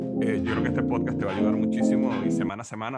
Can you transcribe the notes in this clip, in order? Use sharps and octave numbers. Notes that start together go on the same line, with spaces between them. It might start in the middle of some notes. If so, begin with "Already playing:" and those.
Already playing: C3 F3 G#3 C4
F3 G#3 C4
F2
D3 F3 A#3
F2
D3 F3 A#3
F3
A3 C4 D#4
F3
A3 C4 D#4
C3
E3 G#3 B3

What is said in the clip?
Eh, yo creo que este podcast te va a ayudar muchísimo y semana a semana